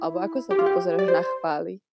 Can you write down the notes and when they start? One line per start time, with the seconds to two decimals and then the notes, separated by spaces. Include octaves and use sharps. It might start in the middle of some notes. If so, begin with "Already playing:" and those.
Already playing: E4
0.51 G4
0.59 F4
0.66 G4
0.99 D5
1.08 C5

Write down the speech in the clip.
Alebo ako sa ty pozeráš na chvály?